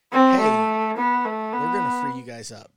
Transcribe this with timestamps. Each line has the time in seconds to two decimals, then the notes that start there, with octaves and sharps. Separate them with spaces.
0.13 C4
0.40 A3
0.97 B3
1.25 A3
1.53 B3